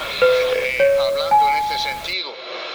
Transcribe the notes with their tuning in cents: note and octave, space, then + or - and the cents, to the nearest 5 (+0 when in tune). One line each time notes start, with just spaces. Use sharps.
B4 +45
C#5 +5
G#5 +25